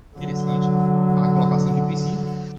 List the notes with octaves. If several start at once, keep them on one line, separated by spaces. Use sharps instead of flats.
D3 F#3